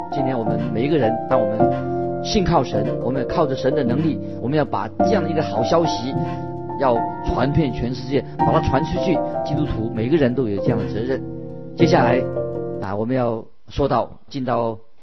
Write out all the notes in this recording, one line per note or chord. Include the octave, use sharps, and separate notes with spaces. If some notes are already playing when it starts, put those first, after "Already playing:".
Already playing: F2 F5 A5 A#5
F5
E5 G5
F2 D3 F3 D5 F5
E5 G5
C5 E5
F2 C3 F3 D5 F5
D2 D3 F3 C5 E5
A#4 D5
C5
A#4 D5
C5 E5
C5
C5
A#4 D5
G2 E3
G2 F3 D5 F5
E5 G5
F5 A5
F2 C3 E3
A5
A#5
F5 A5
D2 D3 F3
E2 D3 F3 G5 A#5
C5 E5
D5 F5
E5 G5
F2 C3 E3
C5
E2 C3 E3 A#4
F2 C3 F3 A#4
D5
C5
A#4 D5
A#4